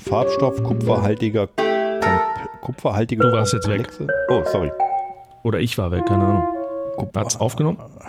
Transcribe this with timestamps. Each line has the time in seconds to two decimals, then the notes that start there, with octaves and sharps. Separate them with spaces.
0.07 G4
0.22 C#5
0.38 C#4
0.58 A#2
0.71 G#3
0.87 B4
1.58 A3 E4 G4
2.02 A4 A#4
3.20 B4
3.65 D#4
4.09 C#5
4.29 F#4
4.46 D#5
4.80 G5
5.97 E4 F4
6.55 C#5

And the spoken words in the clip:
Farbstoff, kupferhaltiger, Komp kupferhaltige Du warst jetzt weg. Komplexe. Oh, sorry. Oder ich war weg, keine Ahnung. Kupfer- Hat's aufgenommen?